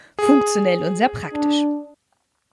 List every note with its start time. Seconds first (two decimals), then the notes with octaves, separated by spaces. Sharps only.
0.19 G#4
1.33 D4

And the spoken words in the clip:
funktionell und sehr praktisch.